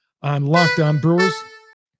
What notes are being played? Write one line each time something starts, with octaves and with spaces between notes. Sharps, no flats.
B4
A4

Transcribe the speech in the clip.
on Locked On Brewers.